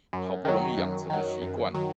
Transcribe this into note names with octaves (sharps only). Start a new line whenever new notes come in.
F#2
D#3 F#3
F#2
D#3 F#3
F#2
D#3 F#3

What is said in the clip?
好不容易养成的习惯